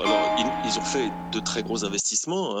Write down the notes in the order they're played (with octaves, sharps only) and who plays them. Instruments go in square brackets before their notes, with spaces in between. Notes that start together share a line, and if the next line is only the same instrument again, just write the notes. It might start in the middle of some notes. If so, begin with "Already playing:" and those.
[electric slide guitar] F2 D4 G#5 [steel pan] D#4 C6 D6